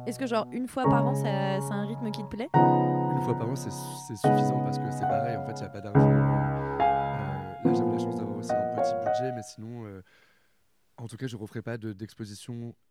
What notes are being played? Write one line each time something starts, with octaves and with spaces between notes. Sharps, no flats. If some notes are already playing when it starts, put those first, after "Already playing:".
Already playing: B2
C#3 G#3 C#4 A#5 C#6
C#3 F3 B3 D#4 F#5 A#5
C#3 G#3 B3 D#4 D#5 F#5
F#5
C#5 F5
C#2 C#3 G#3 D#4
F5 G#5
A#2 F3 B3
D#5 F#5
C#5 F5
D#5 F#5